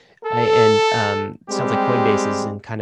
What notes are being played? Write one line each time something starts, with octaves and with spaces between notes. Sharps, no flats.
A4
G3 G#3 C4 G4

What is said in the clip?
I, and um, sounds like Coinbase is in kind